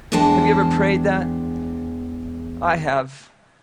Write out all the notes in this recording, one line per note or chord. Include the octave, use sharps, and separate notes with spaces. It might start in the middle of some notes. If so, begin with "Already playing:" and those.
E2 G#3 D4 C5 G5 A5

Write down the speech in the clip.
Have you ever prayed that? I have.